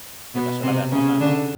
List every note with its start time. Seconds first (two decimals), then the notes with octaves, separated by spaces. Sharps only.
0.34 B2 B3
0.63 C3 C4
0.91 C#3 C#4
1.20 D3 D4